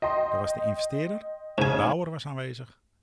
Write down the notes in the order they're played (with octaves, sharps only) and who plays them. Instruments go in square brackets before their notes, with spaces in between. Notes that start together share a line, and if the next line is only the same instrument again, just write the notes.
[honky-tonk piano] D#5 G5 C6
[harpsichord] G#2 G#5 [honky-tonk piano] C#3